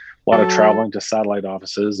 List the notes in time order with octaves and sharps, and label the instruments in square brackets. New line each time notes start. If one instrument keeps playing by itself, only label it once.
[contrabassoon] F#3 [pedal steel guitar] A4